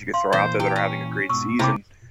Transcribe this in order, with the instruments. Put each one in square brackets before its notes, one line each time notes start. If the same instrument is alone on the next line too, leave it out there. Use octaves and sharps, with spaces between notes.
[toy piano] F5 C6
[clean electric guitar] A#2 E3 A#4 [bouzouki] C5
[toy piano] E4 [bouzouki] G4
[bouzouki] C#4
[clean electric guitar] G#2 B2 [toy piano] C#6 E6
[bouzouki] C3 [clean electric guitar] A3 A#3 C#4 [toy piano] E4 B5 D6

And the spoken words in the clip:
you could throw out there that are having a great season